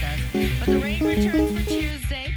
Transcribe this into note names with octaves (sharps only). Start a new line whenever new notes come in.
B2
G#3 C#4 F#4
B2
G#3 C#4 F#4
G#3
D#4 G#4
G#3
D#4
G#4
G#3
D#4 G#4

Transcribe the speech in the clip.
us. But the rain returns for Tuesday,